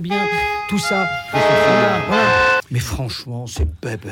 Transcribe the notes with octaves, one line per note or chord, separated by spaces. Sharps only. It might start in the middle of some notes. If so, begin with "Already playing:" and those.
G#4
F5
A3 D#4 G#4
C5 F#5 A5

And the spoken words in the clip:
bien. Tout ça, Christophe voilà, voilà. Mais franchement, c'est bébé.